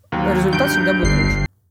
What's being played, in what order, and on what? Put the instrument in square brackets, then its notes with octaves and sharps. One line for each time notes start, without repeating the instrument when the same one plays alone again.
[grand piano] D#2 F#3
[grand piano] G2 D7 [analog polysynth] G6
[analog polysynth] G1 C7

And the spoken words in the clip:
результат всегда будет лучше.